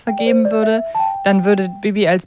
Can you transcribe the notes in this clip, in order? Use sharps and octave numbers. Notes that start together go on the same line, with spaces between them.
G5
D5
C5
D5
E5
A5
G5